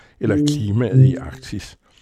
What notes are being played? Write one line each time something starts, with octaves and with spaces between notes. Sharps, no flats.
D3
C3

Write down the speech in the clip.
eller klimaet i Arktis.